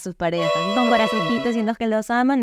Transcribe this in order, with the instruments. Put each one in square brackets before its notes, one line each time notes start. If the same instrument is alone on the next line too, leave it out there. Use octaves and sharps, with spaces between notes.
[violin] B4 E5 [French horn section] D5 [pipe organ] C#6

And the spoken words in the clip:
A sus parejas. Con corazoncitos diciendo que los aman.